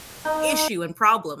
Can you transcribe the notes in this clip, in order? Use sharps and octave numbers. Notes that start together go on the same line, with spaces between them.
D#4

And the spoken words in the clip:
issue and problem.